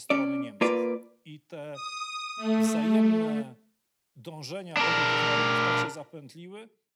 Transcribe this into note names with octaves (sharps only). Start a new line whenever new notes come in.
C#4 D5
A#3 F4 B4 D5
D#6
A3
D4 A#4